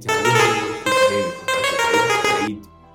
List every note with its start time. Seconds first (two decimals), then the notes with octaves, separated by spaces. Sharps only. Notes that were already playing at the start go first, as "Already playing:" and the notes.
0.09 A4
0.25 A#4
0.34 A4
0.40 G#4
0.86 C5
1.48 C5
1.64 C#5
1.79 A#4
1.94 A#4
2.10 G#4
2.25 G#4